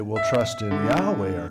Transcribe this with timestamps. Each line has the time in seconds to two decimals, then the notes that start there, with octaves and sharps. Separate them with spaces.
0.16 E5
0.71 D3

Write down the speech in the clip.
"We'll trust in Yahweh our